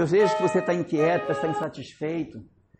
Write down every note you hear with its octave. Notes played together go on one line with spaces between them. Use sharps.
A4 D#5
G#4 D#5
C#5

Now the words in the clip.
Eu vejo que você está inquieto, está insatisfeito.